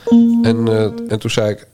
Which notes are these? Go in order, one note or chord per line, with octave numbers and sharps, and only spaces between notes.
A#3 A#4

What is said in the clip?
En, eh, en toen zei ik...